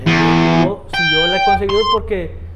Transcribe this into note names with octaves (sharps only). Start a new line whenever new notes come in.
E2
G5
C6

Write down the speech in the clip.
uno, si yo la he conseguido porque